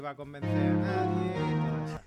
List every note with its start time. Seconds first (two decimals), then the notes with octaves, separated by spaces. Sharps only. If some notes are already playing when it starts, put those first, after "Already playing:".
0.42 G#2 F3 D#4
0.88 F#4
1.34 D#2 D#3 A#4